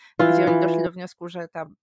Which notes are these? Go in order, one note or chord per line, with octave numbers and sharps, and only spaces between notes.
E3 F4
E3